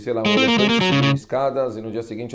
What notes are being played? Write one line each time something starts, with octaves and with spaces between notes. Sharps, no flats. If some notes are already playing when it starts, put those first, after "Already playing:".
G#3
C4
A#3
G#3
A#3
F#3
C#3
C#3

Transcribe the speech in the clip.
sei lá, um elefante subindo escadas, e no dia seguinte